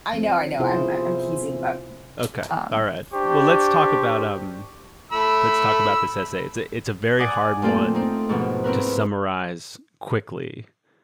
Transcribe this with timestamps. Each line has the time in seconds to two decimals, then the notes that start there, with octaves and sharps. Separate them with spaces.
0.13 F3 C4
0.59 C3 B3 E4 F4 G#4 C5
3.14 D4 G4 C5 C#6
5.12 A3 B5 E6
7.19 D5 F#5 G#5 D6 D#6
7.62 A#2 A3 C4 F4 A4 G5
7.94 C4 D#4
8.29 G#2 B2 F3
8.64 C4 E4 A#4 B4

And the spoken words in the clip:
I know, I know. I'm I'm teasing, but Okay. Um, All right. Well, let's talk about um let's talk about this essay. It's a it's a very hard one to summarize quickly.